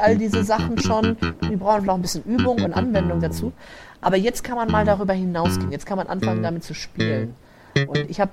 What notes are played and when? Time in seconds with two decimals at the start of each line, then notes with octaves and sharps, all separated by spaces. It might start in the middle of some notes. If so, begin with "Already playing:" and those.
0.07 G2
0.33 F#2
0.58 E2
0.77 E2
0.84 F#2
1.03 F#2
1.22 E2
1.42 E2
2.38 F#2
2.58 G2
2.76 F#2
2.95 E2
4.68 E2
5.45 F#2
6.22 A2
7.00 A2
7.76 C#3
7.95 D3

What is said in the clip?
all diese Sachen schon. Die brauchen auch ein bisschen Übung und Anwendung dazu. Aber jetzt kann man mal darüber hinausgehen. Jetzt kann man anfangen, damit zu spielen. Und ich habe